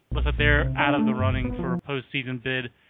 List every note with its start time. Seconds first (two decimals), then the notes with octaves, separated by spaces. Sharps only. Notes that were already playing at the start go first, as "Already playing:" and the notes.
0.12 B1
0.38 A#1
0.59 C3
0.79 D4
0.98 A3
1.19 G2
1.32 G#1
1.45 B3
1.59 F3